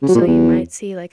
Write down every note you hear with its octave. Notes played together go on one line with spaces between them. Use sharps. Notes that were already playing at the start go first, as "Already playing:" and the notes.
C#3
F#3
A#2
F3
E2